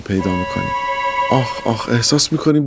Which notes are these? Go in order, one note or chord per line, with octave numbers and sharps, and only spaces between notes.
C#5 B5